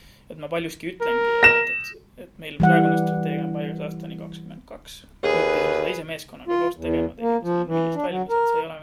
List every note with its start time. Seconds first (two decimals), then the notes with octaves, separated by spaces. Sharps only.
1.01 A#4
1.43 A#6 E7
2.60 E3 G3 F#5
5.23 D#2 G#4 B4
6.48 F4
6.76 E2
7.20 A#3
7.43 F3
7.67 E3
7.94 D4
8.09 F#3
8.30 A#4